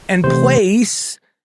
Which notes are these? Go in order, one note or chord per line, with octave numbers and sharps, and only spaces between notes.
C3 E3 A3 C4 C5